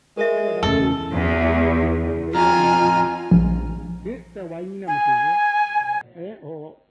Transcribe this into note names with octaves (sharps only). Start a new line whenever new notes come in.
G#3 A#4 E5
E2 C#3 A4
E2
F2 F4 G#5 A#5 F6
A#1
G#5